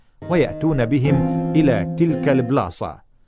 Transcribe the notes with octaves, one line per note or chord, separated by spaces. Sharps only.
D#3
E3 F3 C4 C#4 F4
B3 C4 F4